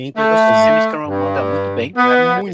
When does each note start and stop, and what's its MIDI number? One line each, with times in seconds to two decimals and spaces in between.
0.16 0.90 57
1.07 1.84 43
1.96 2.35 59